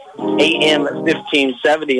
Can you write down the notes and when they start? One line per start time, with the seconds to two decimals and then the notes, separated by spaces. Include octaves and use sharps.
0.18 C3 F3 G#3 D#4 G4
0.52 D#3 G#3 D4 F4 A#4
0.87 C3 D#3 G3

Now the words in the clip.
AM 1570.